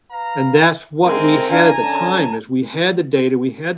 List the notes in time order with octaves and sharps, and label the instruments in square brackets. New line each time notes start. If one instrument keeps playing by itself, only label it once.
[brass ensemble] B4 F5 A#5
[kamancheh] G#3 G#5 [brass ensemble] A3 C4 [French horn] A#4
[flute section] D4 F4 [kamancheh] G#5 A#5
[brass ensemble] F#2 C#4 [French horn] D3 [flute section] A5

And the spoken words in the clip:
And that's what we had at the time is we had the data, we had